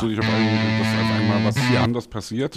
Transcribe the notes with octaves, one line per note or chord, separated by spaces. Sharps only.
A2
C#3
B2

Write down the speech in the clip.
du dich auf, einem, dass auf einmal was Ja. anders passiert?